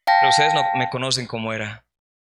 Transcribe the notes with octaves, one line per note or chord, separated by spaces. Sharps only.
F5 G5 A5 A#6